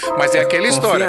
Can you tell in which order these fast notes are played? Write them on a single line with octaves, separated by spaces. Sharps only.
C5 E4 D#4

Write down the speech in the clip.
Mas é, aquela história.